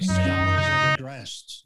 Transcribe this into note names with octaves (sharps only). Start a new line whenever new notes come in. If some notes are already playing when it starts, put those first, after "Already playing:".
Already playing: F#3
F#2 D#4
C#4
F#2
C#3 D#4